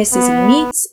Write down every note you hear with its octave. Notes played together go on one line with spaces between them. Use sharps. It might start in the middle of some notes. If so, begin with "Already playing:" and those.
B3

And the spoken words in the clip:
esses limites,